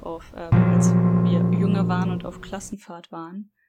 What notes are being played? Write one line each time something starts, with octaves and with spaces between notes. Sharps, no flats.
A#2 F3 F#3